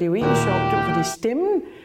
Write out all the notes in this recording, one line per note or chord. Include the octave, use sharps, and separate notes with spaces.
D#2 A#2 E4 F#4 G4 A#4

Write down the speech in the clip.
Det er jo egentlig sjovt, fordi stemmen